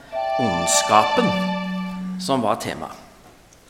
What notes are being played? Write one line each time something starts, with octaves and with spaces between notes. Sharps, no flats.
D5 E5 G5 A5
F#3